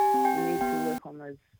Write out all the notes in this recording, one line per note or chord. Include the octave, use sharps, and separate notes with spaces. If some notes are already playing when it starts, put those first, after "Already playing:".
Already playing: G4 G#5
C4
G5
G4
B3 G5